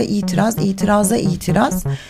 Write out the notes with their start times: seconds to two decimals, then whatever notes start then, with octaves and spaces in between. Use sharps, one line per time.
0.23 F#3
0.35 D#3
0.58 D#3
0.81 F#3
1.03 F#3
1.25 D#3
1.49 D#3
1.71 F#3
1.85 C#3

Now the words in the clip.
itiraz, itiraza itiraz